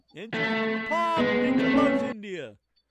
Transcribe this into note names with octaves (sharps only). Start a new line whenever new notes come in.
A3
G#3 B3
C4
A3
C#4